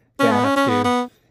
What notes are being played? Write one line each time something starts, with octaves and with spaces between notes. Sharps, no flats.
C#4
B3
C#4
C#4
B3
B3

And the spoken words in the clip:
gonna yeah. have to